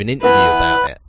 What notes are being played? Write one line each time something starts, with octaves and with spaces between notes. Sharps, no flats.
E3 B3 E4 B4